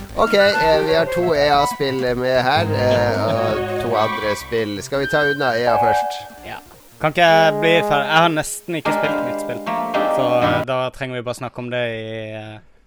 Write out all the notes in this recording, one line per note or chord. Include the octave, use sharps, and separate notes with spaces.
F6
F#6
A5
G4
C#5
C5
E5
F#5
B5
G#2 C4 D#4 A#4
F#4 C#5 D#5
G5 B5 C#6 D6 G6
G6
D5 F#5 G#5 A5
G6
G#3
G#3 D4 G4 A#4
B4 C5 F5
F3 A3 A#3
G#3 A#3 C4 D4 D#4 G4
G2 D#3 B3 G4 F5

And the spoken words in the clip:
Ok, eh, vi har to EA-spill med her, eh, og to andre spill. Skal vi ta unna EA først? Ja. Kan ikke jeg bli ferdig? Jeg har nesten ikke spilt mitt spill, så eh, da trenger vi bare snakke om det i